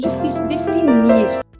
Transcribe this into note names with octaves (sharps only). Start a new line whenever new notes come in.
F2 C3 G3 A#3 C5 E5
F4
E4
F4
E4 G4
A#4 D5
C5 E5